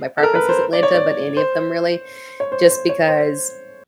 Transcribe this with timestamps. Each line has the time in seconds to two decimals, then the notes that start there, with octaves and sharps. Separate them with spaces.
0.18 A4
0.23 A#4
0.35 B4
0.49 C5
0.73 D5
0.83 C#5
0.94 D5
1.37 C5
2.40 C#5
2.52 C5
2.70 C5
2.89 C#5
3.08 C5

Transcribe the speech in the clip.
My preference is Atlanta, but any of them really, just because